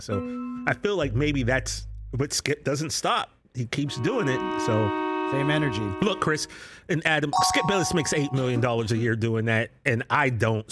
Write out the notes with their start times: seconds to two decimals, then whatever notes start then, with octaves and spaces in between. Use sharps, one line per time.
0.12 B3 C6 E6
1.02 G#1
3.90 D#4 F#4
7.33 F#5 G5 A#5 C#6